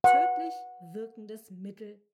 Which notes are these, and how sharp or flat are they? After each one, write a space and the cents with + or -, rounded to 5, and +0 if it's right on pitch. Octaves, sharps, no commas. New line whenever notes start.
F#5 -15